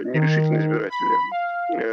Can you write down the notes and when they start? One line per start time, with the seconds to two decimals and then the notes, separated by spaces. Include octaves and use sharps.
0.14 D#3
0.90 B5
1.32 F5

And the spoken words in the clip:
нерешительные избиратели